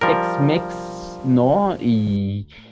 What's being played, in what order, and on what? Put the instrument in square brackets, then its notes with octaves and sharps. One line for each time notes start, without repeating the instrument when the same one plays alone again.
[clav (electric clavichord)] F3 G3 A#4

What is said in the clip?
Tex-Mex, ¿no? Y,